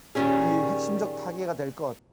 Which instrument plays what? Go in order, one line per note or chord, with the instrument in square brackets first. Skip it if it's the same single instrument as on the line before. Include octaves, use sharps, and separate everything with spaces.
[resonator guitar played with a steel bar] A#2 D#3 G3 G#3 C#4 G#4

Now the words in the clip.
이 핵심적 타겟가 될것